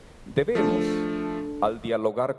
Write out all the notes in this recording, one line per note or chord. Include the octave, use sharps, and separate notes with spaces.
F3 A3 D4 A4